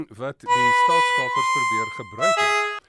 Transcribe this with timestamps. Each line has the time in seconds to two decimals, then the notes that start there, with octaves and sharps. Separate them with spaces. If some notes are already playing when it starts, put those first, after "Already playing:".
0.49 B4
0.88 B4
1.34 C6
2.21 E5
2.37 G#4